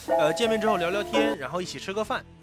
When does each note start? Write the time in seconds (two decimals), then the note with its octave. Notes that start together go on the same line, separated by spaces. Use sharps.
0.08 E4 C5 E5 G#5
0.47 E5
0.67 F5
0.93 F4
1.13 D4 G#4 B4 C#5 B5 E6